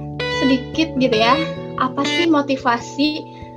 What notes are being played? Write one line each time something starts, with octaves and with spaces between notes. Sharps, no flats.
B4
C#5
D4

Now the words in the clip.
sedikit gitu ya, apa sih motivasi